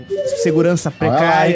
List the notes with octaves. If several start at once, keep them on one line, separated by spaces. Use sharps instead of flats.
G4
D5
C5
C#5
A#4